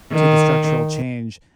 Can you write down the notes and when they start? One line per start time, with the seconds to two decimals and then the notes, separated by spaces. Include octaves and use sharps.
0.12 D#3